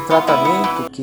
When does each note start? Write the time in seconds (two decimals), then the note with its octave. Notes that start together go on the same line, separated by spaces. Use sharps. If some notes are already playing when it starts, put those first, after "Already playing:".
Already playing: E3
0.10 B3 F4
0.28 B3 E4
0.45 B3
0.64 E3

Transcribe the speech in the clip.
tratamento que